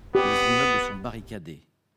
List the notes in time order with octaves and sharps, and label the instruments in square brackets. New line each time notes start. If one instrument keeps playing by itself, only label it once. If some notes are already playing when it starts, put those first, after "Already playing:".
[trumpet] B3 [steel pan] G4